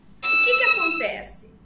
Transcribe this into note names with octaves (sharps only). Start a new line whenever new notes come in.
E6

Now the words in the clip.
O que que acontece?